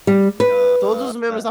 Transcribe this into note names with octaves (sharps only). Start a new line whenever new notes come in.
G3
B4